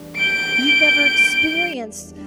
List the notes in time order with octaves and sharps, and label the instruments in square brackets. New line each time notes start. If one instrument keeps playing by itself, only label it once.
[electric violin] G6 D7